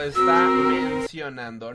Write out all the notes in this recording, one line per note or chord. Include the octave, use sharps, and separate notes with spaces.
C4 F#4 A#4 E6